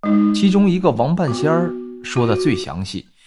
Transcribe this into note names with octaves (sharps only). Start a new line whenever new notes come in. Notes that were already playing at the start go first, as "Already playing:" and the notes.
G#3 D#4
B3 F#4
F#4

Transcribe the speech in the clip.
其中一个王半仙儿说的最详细。